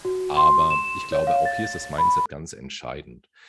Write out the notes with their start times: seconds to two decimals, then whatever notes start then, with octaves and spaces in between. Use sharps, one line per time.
0.05 F#4
0.37 C6
0.70 E7
1.12 C#5
1.27 F5
1.45 A6
1.98 B5